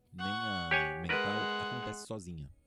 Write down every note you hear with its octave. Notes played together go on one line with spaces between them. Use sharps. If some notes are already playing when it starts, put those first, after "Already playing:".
F#5 C#6
G4 C#5 G#5
G#3 A#4 B4 F#5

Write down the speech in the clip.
nem a mental acontece sozinha.